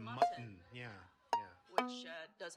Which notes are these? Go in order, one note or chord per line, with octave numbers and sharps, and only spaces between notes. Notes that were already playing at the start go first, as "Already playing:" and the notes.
F5
A#5
B3